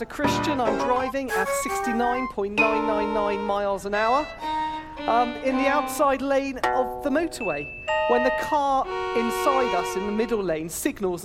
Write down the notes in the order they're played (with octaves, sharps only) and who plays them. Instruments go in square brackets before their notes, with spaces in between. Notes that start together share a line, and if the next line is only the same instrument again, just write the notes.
[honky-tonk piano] D2 A#2 G3 D4 B4 D#5
C#4 E4 G4 A#4 C5
G#4 B4 C#5
G5 C6
[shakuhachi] A4 [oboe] G#5
[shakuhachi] C#5 [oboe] C#6
[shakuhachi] G4
[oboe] D#4
D#4
C6
[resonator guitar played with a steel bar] D4 [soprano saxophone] A#4 [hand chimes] A5 C6 E6 [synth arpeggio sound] D#7
[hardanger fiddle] E5
D#4 A#5
D4
B3 C4
[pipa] B2
[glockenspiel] E7
[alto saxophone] D#5 [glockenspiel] A5 A#6 F7
[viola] F#4 A#4